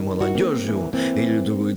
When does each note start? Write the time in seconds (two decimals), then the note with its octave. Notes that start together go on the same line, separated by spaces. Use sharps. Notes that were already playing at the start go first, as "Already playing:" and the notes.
Already playing: D#3
0.20 E4 F#4
0.35 A#3 C4
0.64 E3
0.93 E3 A#3 C4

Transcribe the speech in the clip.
молодежью или в другую